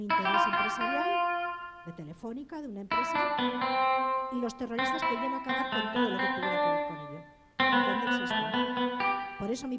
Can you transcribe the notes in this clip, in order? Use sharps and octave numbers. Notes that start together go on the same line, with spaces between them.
E4
G4
F4
F4
G4
F4
E4
D4
B3
C4
C4
E4
C4
A3
B3
C4
D4
C4
B3
C4
B3
A3
B3
B3
G4